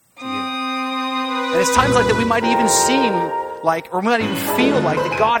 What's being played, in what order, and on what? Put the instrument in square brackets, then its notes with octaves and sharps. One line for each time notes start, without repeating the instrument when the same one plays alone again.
[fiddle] C4 D#6
[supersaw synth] B4
[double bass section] C2 F#2 A#2
[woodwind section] C2 F2 F3 A#4 G5 A#5
[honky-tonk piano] A1 G2 C#4 F#7
D#4 G#4 D5 E5 A5 B5
E3 G#3 A3 B3 F4 A4
C#2 D3 A3
C5 B5
F1 G#5 D#7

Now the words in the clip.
to you. And it's times like that we might even seem like, or we might even feel like that God